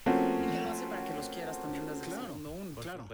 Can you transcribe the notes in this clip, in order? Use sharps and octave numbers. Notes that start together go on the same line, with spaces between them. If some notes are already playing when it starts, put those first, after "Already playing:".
F3 A3 A#3 C4 C#4 F#4